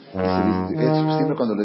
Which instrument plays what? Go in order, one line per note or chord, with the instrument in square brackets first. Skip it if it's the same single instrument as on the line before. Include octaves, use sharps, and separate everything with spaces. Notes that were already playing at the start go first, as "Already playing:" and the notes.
[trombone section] F#2
D#3